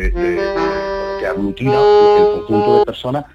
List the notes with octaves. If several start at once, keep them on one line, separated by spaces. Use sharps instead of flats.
F3
G3
E3 G3
G#3
G#3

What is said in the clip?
que aglutina el conjunto de personas